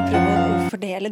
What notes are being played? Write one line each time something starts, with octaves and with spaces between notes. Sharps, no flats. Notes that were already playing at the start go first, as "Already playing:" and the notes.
Already playing: F#2 F5
F3 F#5
F5